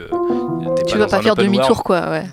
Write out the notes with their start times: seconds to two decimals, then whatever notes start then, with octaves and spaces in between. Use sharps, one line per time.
0.12 F4
0.30 B3
0.48 E3
0.66 C5
0.84 F4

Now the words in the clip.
Euh, tu vas pas faire demi-tour, quoi, ouais.